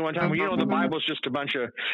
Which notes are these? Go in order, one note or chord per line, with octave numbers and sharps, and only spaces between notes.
D#3 F3 G3
D#3
A#3
C3 G#3 C4
G3
C3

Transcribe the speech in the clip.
one time, well, you know, the Bible's just a bunch of